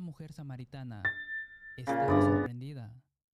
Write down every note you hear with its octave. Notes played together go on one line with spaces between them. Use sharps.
A6
A#2 C#3
G1 G2 B3 D5 A#5